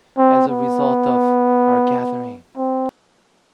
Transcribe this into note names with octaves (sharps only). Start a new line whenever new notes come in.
C4
B3
C4